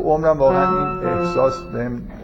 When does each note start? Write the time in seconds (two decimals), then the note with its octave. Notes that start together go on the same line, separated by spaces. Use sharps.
0.47 F#3 E6
1.03 F3 E6